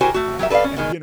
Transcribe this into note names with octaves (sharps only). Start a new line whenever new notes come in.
E4 F#4 G4 A#4 C5 G#5
A3 F#4
F#3 G4 A#4 E5
A4 B4 C#5 D5 F5
C#4
B2 D#3 G#3